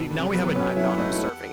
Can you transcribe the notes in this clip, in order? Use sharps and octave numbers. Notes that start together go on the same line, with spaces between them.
F#3 A4
F#3 B3 B4
F#3 C#4 C#5
F#3 E4 E5
A3 D#4 D#5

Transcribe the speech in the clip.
see now we have a- when I'm not observing